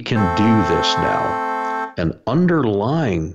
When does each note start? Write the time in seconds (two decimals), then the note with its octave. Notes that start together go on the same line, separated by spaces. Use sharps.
0.15 A3 C4 A4 C5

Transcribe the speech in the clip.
can do this now. And underlying